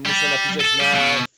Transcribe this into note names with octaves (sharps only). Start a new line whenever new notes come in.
G3
A4
G3
B2